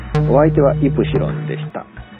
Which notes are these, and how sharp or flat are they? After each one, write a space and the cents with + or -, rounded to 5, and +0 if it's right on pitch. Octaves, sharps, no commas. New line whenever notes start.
D#3 -35
D#3 -40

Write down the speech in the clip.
お相手はイプシロンでした。